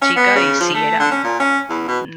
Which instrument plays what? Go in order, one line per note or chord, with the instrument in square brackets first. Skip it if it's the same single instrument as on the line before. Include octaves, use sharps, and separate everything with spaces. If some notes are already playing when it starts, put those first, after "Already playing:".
[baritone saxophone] C#4
B3
C#3
F3
A3
D3
C#4
A#2
C#4
E2
B2